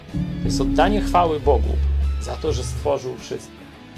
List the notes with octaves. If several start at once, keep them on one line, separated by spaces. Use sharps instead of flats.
B1 C#3 F3 D4
D#1 G#2 C#4
C#2
D2 G#2 B2